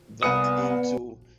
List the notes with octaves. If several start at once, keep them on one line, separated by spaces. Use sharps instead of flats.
C2 B3 B4 D5 G#5 D#6 C#7